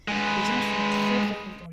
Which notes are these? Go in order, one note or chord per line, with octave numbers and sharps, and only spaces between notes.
G#3 B4